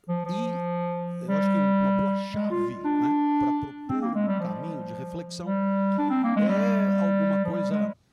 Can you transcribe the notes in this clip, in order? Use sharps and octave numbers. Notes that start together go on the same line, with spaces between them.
F3
F3
G3
G#3
F4
D4
C4
A#3
G#3
G3
F3
G3
D4
C4
A#3
G#3
G3
F3
G3
G#3